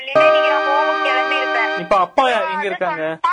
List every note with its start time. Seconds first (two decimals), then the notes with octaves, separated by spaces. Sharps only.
0.15 D#4 G4 D#5 G5 D6